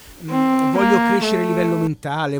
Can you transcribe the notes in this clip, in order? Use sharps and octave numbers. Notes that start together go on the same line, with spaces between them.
C4
A#3
A3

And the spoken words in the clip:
mh, mm, voglio crescere a livello mentale,